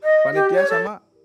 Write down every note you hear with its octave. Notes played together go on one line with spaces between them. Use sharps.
D#5
G4
C#5
A4